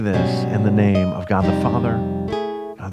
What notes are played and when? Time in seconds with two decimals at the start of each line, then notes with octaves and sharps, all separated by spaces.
0.13 G#2 B2 F#3 G3 C#4
0.95 D#5
1.40 F2 C3 G3 D#4
2.28 A3 E4 G#4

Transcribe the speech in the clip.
this in the name of God the Father God